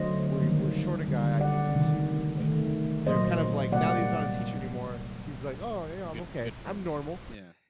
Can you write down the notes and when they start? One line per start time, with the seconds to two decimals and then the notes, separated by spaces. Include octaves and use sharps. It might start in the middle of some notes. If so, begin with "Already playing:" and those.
Already playing: D3 F#3 A3 C5 D#5
0.42 D#3 G3 A#3
1.08 D3 G3 A#3
1.41 D5 F#5
1.74 C3 D#3 A3
2.40 C3 D#3 A3
3.06 A#2 F#3 A#3 C5 D#5
3.72 C3 G3 A#3 D5 F#5